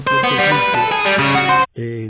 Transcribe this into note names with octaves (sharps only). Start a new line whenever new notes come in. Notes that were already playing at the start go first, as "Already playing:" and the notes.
C5
B3
G3
B4
A4
G#4
G3
C#3
F#4
C5